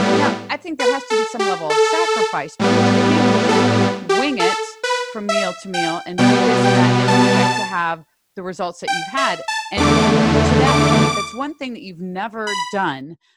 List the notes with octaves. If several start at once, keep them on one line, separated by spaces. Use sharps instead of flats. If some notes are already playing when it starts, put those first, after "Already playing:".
Already playing: A2 G3 B3
B4
A4
G4
A4
A2 G3 B3
A4
G4
A4
B4
E5
G5
B2 G3 B3 G5
G5
A5
G5
E5
A5
E2 D3 A3 D6
D6
B5